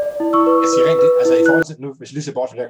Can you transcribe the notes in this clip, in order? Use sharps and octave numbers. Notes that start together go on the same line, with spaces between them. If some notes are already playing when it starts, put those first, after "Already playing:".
Already playing: D5
E4
C#6 E6
B4
B4
B4
E4
F#6